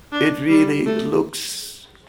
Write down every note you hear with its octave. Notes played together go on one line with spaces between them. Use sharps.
D4
G3
A3